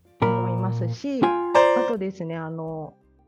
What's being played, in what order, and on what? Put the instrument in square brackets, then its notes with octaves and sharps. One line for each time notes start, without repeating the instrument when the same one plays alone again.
[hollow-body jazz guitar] A#2 A#4 B5
F4 G5 G#5
[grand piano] C5 D5 A#5